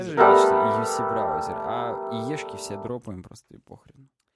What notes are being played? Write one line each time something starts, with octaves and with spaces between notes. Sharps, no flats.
G3 A3 B3 A#4